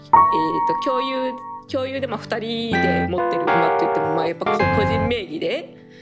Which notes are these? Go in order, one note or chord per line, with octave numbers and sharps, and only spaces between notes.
A#5 C#6
F2 G5 B6
F4 B4
G4 A#4 C#5 F5 F#5 G#5
G#3 F#4 A4 F5 D6
G1 F2 C5 G#5 C7